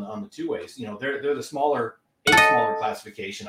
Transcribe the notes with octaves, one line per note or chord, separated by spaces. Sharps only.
F#5
A4
D#5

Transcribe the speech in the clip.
the on the 2As. You know, they're they're the smaller a smaller classification.